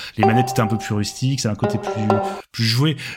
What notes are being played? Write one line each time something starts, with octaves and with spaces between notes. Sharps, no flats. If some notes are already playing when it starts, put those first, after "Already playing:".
G4
G#3
G3
G3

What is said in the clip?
les manettes étaient un peu plus rustiques, c'est un côté plus plus joué.